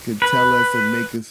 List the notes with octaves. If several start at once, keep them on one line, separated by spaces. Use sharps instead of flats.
B4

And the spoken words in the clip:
could tell us and make us